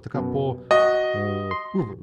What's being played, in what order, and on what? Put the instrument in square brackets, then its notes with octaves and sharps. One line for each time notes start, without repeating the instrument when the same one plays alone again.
[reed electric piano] F#2 B2
[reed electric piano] F#4 [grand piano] D#5
[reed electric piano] C6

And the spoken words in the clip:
Така по... е,